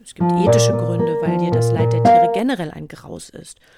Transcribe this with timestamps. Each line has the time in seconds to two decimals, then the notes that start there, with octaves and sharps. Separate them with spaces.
0.20 F3
0.47 A#2 D5
0.73 A#2
0.99 A#3
1.26 F3
1.52 A#2
1.79 A#2
2.04 A#3 F5